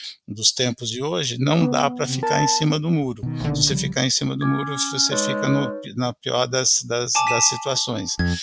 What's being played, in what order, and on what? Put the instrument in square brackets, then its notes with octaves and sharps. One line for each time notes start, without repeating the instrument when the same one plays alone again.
[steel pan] B3
[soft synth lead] C3
[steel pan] A#4 [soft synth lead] A5
[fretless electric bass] B2 D#3
[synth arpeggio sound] A#1 D3
[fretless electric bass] C#3 F3 G3
[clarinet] C#4 [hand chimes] D6 G#6
[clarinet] G#3 [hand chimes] D#4 B4 C#5
[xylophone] G#5 A5 D6
B6 D#7 E7
[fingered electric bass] F2 [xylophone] G#6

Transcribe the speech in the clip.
dos tempos de hoje. Não dá para ficar em cima do muro. Se você ficar em cima do muro, você fica no, na pior das, das, das situações.